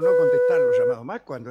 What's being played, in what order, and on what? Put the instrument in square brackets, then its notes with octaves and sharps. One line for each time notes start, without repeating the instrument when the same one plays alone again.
[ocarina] B4